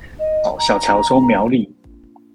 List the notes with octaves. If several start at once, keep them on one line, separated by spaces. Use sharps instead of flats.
D#5
A#5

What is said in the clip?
好，小乔说苗栗，